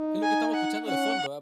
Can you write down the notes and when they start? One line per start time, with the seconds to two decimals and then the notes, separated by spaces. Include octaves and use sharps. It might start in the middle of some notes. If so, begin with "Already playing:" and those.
Already playing: D#4
0.23 G#5
0.55 F#5
0.87 C#4 F#5